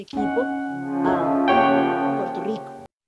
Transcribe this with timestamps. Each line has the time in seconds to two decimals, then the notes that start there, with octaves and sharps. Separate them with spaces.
0.13 C#4 D#4 F#5
0.69 C#3 F3
1.05 D#4 A4 E5
1.48 A#3 G4 C#5 F#5 G5